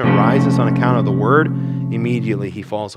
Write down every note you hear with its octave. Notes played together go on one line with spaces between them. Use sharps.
C3 F3 A3 C#4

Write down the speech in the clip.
arises on account of the word, immediately he falls